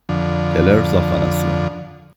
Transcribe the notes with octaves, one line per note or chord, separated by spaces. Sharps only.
F2 D3